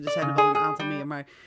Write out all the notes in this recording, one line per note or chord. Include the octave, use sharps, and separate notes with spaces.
D5
C#3
G#4
G#4
G3